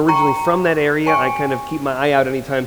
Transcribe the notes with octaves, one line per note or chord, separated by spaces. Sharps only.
G5 A#5 C#6
G5 G#5 C#6